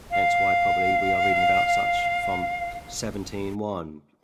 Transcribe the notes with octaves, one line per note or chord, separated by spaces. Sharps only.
F5